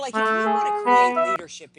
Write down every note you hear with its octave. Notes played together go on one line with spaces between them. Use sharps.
A3
G#4
B3
E5